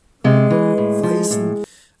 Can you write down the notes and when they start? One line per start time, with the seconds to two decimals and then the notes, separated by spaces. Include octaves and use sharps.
0.24 C3 G#3
0.51 E3
0.78 A2
1.03 F3
1.31 A2